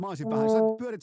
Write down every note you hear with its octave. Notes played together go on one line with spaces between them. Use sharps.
A3